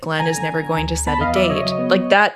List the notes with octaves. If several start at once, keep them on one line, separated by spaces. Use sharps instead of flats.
D3 G#5 A#5
D3
D3
D3
D2
D2
B3 A5 B5
E2 D#5 F5
F#3 D5 E5
C#3 C#5 D#5
F#3
B3